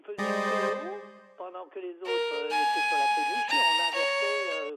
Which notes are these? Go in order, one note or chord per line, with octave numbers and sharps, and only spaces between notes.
G3 G#3 C5 D5 D#5
A#4
G#5
A#5
C#5